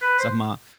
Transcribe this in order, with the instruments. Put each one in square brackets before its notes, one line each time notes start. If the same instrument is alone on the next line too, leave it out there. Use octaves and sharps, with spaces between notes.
[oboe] B4
C5